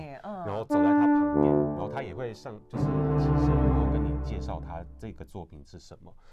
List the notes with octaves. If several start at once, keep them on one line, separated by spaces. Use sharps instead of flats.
D4
D2
C2 D3